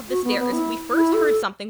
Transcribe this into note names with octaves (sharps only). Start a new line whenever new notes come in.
F#4
B3
B3
E4
E4
A4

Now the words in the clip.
of the stairs, we first heard something